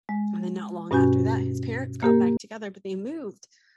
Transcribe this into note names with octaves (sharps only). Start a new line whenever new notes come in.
G#3
G2 B2 C#4 F#4 G#5 G6
A#3 G4 A#4